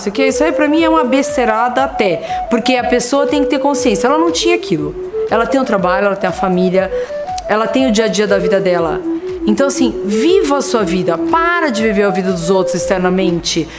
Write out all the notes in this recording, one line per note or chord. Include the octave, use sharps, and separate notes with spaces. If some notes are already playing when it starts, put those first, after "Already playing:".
A4
B4
C5
D5
C5
B4
C5
D5
F#5
F#5
E5
F#5
E5
E5
F#5
E5
F#5
E5
B4
B4
C5
B4
A4
G4
F#4
F#4
A4
B4
C5
D5
C5
D5
E5
F#5
E5
D5
B4
D5
F#5
E5
D5
E5
E5
B4
A4
G4
F#4
F#4
E4
F#4
E4
F#4
E4
F#4
A4
A4
F#4
F#4
E4
F#4
E4
F#4
G4
D5
E5
F#5
E5
D5
C5
C5
F#4
E4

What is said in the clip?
sei o que, isso aí para mim é uma besteirada até, porque a pessoa tem que ter consciência, ela não tinha aquilo. Ela tem o trabalho, ela tem a família, ela tem o dia a dia da vida dela. Então, assim, viva a sua vida. Para de viver a vida dos outros externamente.